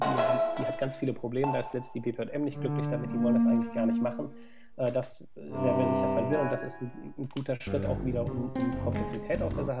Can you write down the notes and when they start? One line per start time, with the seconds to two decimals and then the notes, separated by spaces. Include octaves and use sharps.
0.02 D3 G#3 F#4
0.17 F3 E4 E5
0.57 E4
1.44 A5
2.53 D3
3.06 A#3
5.48 G2 C3
6.31 E4 F#4 C#5 G#5
7.67 G2
7.85 G1
8.27 C3
8.55 C4
8.72 F#1
8.94 G#3
9.34 F#1
9.51 B1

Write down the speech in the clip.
Die, haben, die hat ganz viele Probleme. Da ist selbst die BPM nicht glücklich damit. Die wollen das eigentlich gar nicht machen. Äh, das äh, werden wir sicher verlieren. Und das ist ein, ein guter Schritt auch wieder, um, um Komplexität aus der Sache